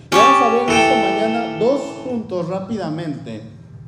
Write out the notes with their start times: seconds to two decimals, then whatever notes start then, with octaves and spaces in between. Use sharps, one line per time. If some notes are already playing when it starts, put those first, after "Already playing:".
0.12 C#4 G4 A5 C#6 D6
0.68 E3 A4 G5